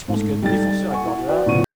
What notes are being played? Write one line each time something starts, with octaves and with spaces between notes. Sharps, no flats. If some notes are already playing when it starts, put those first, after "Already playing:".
G#2 A3
G3 D#4 A4 G5 A6
F#5 G#5 C#6
E4
F#4 B4 D5 G5
A2 C#3 F3 B3 C#6 D#7